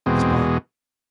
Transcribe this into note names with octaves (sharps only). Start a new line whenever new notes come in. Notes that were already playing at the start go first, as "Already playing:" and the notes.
E2 B2 G#3 C4